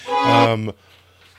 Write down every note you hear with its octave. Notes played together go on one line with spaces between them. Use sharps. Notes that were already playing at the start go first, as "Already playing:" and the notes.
C#4 G#4 B4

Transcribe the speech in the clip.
Um,